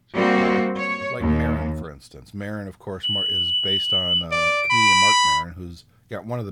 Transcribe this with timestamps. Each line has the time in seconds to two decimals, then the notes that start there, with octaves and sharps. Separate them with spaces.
0.14 G3 A#3 C4 F#4
0.78 C#5
1.21 D#2
3.03 F#7
4.31 D5 D7
4.70 B5